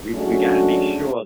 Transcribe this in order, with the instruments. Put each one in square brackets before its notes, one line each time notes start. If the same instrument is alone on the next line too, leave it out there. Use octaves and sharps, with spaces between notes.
[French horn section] F#3 G#3 A3 C#4 D4 F#4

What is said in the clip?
We we got to make sure